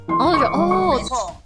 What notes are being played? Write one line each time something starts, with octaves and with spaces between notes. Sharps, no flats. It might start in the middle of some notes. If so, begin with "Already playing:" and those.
E3 C6
C#6
D6
G3
C#6